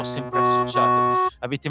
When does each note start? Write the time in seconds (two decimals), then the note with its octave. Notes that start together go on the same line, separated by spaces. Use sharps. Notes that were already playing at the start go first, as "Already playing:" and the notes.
Already playing: B2
0.32 B2 F#4
0.74 B2 F#4